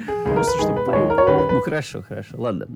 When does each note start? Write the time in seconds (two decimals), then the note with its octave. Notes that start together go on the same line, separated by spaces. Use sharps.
0.08 G#4
0.25 C#2 C#3 G#3 D#4 G#4
0.36 A#4
0.47 B4
0.59 G2 D#3 G#3 D#4 G#4
0.76 B4
0.93 D#2 D#3 G#3 C#5
1.10 A#4
1.18 C#5
1.27 G2 D#3 G3 C#4 B4
1.38 B4
1.49 B4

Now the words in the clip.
Просто чтобы было. Пойдет. Ну, хорошо, хорошо. Ладно.